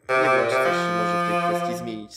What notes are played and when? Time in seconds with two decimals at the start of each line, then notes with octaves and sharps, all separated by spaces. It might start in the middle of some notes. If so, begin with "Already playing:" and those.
0.09 C3
0.23 C3
0.37 A#2
0.51 C3
0.65 F3